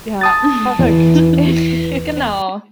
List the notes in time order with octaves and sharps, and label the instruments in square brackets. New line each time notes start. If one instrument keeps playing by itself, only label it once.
[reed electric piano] A5 D#6 A6
[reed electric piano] E2 [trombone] E3